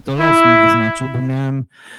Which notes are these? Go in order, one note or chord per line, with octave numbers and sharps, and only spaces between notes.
E4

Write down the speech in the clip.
to los mi wyznaczył, bo miałem